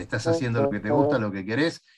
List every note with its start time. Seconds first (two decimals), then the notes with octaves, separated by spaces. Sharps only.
0.26 E3
0.57 C#3
0.89 D3
0.97 C#3
1.06 D3